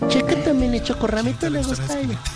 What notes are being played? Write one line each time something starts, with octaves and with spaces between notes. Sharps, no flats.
E3 A#3 C#4 D5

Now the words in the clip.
Chica también el chocorramito le gusta a ella.